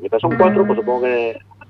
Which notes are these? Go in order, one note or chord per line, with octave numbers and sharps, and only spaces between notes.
B2
A#3
G#3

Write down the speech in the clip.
Mientras son cuatro, pues supongo que